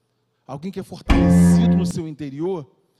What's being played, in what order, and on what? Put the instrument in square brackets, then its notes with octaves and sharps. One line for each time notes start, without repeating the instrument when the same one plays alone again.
[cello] F2 F3 [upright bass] C#4